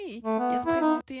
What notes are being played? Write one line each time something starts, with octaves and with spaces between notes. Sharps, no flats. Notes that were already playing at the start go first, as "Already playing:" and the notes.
A3
B3
E4
D#4